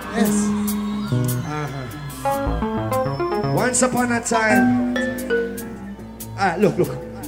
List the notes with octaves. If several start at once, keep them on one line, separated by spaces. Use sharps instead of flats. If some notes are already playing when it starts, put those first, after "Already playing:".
G#3
B2
C#4
A1
A3
A2
C4
C#3
F4
G#3
C#3
B5
B3
C5
A#4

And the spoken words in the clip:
Yes. Uh-huh. Once upon a time, Ah, look, look.